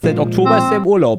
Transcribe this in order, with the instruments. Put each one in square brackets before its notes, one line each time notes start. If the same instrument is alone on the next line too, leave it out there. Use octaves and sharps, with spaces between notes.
[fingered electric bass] A#2 F3 G#3
[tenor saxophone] C4